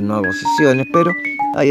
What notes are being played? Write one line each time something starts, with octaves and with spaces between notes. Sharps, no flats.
G#6
A#5
G#6
D#7
D6
B6
C#7
G#5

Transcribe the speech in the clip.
no hago sesiones, pero ahí